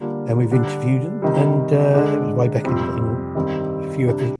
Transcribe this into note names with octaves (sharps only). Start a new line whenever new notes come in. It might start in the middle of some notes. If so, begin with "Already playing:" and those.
Already playing: D3 G3 A#3 D4 F4
D3 G3 D4
C3 D#3 G3
D3 G#3 D4
F2 C3 G3 C4 G4
G2 D#3 G3 C4 G4
C3 G3 D4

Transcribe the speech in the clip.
and we've interviewed them, and uh, that was way back in, in a few epi-